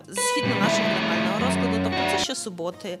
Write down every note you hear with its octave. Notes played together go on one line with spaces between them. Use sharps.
B4
A#2 G3
D#3 A3 E4 G#4 E5
F#2
D4 F#4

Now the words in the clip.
згідно нашого нормального розкладу. Тобто, це щосуботи,